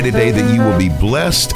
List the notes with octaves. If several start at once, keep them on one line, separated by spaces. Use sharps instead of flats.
A3
B3
C4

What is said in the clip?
today that you will be blessed